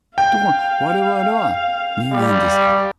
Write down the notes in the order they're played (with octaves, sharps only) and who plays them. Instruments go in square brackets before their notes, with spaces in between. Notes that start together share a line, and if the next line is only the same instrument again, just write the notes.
[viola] F5 [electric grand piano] G5
[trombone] G3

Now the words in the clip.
ところ我々は人間ですから。